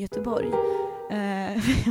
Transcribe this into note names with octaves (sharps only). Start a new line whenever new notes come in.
G#4 B4
A#4
G#4
G4 A#4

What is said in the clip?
Göteborg. Uh,